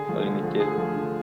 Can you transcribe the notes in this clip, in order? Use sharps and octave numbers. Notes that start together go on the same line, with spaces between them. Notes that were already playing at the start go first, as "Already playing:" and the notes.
Already playing: D3 G#4
F3 A3
D3
F3 A3
D3 G#4
F3 A3
D3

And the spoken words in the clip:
limitjét